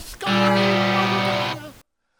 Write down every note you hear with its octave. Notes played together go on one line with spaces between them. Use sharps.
A#2 D3 G3
C3 B3